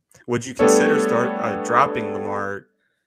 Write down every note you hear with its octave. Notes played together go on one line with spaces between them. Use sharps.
G3 A3 B3 D4 A4 C#5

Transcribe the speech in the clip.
Would you consider start uh, dropping Lamar?